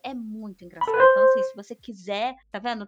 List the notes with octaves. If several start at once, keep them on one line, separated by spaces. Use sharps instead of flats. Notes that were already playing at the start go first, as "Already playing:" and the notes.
B5
A4
B4
C5